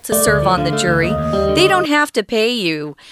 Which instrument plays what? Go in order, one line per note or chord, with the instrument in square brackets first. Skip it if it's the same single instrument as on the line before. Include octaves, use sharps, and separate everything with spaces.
[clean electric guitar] A3 [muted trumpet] D5
[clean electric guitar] D2
F3
[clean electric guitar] D3 [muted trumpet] F5
[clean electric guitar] A3
D2
[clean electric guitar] D#2 [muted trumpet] D#5
[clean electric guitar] D#2
G3
D3